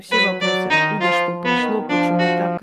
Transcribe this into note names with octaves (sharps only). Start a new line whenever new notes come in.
F#3 B4
F#3 D5
D#3 D#4
F3 F4
F3
B3
D#3
F3 D4
F#4